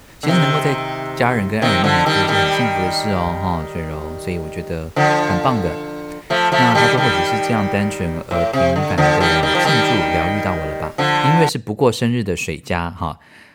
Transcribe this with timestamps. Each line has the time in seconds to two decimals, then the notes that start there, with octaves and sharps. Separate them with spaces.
0.23 D3
0.28 C3 D#3
1.62 C3 D#3
1.84 D3 F3
2.06 D#3 G3
2.28 D#3 G3
4.96 D3 F3
6.30 F3 A3
6.52 F3 A3
6.75 D#3 G3
6.97 D#3 G3
8.31 A2
8.53 C3
8.76 D3
8.98 D3 F3
9.20 D#3 G3
9.43 D#3 G3
9.55 F3
9.65 D#3 G3
10.98 D3 F3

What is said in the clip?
其实能够在家人跟爱人面前哭是很幸福的事哦，哈，水柔，所以我觉得很棒的。那他说，或许是这样单纯而平凡的庆祝疗愈到我了吧？因为是不过生日的水家哈，